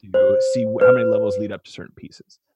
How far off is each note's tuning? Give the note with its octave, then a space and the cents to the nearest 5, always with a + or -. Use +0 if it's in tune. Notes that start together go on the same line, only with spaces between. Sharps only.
C5 +10
C5 -45